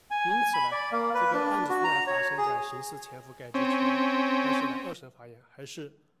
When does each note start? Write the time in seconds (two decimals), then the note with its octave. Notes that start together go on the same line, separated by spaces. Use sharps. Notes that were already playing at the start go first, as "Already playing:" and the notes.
0.11 G#5
0.30 G#5
0.54 B5
0.71 D5
0.92 A#3
1.14 B4
1.34 D4
1.69 F#4
1.84 A#5
2.07 C#5
2.38 G#4
3.54 C4 C#4